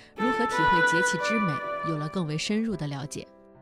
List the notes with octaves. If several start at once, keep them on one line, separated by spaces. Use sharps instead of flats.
A4
B4
D5
D5